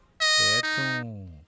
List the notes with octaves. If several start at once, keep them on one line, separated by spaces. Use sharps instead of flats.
D#5
D#4